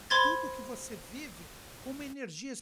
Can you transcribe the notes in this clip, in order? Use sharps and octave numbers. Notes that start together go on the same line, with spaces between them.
C5 B5 C6 G#6 A6